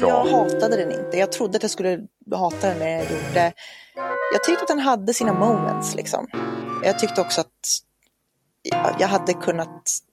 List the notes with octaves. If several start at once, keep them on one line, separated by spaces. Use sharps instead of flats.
D#3 E4 F#4 C5
G2 D#4
E2 A2 C#3 C#6 G6 D#7
B2 C4 F4 C#5 C6
B4
D#5
A3 F5 G#5
D#3 G#3 F#4
A#2 C#3 E4 F#4
D6
F5
B2 D#3 F3 F4 F5